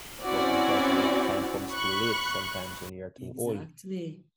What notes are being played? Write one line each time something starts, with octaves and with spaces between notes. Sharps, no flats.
C4 C#4 E4 F#4 D5
B5 C#6 F#6